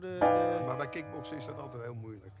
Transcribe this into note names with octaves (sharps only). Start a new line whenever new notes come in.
D#4 B4 D5 F5 G5 G#5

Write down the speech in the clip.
de... de... Ja, maar bij kickboksen is dat altijd heel moeilijk.